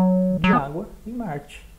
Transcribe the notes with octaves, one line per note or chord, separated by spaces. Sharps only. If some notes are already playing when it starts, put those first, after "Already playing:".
Already playing: F#3
F#3
B3